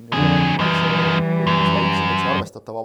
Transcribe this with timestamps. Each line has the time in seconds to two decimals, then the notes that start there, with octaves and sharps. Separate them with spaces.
0.13 F2 D3 F#3 G#4
0.59 F#2 D#3 E3 G3
1.47 F#2